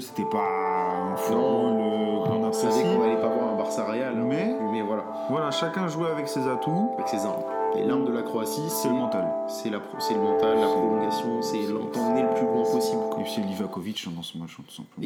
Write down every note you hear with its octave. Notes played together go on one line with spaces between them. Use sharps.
G2 D3 D4
D4
D4
C4
A2 E3 G3
A2 E3
A3
G3
A3
G2 E3 C4
A2 E3
D4
G2 E3
E4
G2 D3 E4
D4
C4
G2 E3 G3
A3
G2 D3
D4
E4
G2 E3
G2 D3 D4
C4
A3
A3
G2 D3 D4
A2 E3 D4
C4
D4
A3
G2 E3